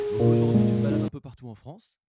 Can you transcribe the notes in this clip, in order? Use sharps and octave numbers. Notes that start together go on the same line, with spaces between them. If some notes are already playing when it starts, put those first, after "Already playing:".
Already playing: G#4
A#2
G#3
D#4